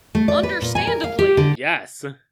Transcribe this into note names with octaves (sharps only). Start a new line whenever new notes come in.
A3
D5
B4
A#2
G#5
A#4
F5
G4
D3